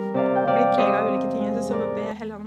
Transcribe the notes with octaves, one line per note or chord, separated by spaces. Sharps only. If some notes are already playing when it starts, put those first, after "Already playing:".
Already playing: G3 A#4
C3 D5 F5
G5
C3 D5 F5
C3 C5 D#5
C3
G#3
G#2 A#4 D5